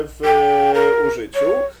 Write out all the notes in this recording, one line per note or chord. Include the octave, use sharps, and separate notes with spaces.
G5
A#4
C#5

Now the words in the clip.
w użyciu,